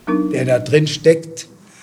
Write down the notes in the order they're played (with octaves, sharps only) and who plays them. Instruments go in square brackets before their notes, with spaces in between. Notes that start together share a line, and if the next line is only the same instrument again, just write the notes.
[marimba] F#3 B3 D4 D#4 A#4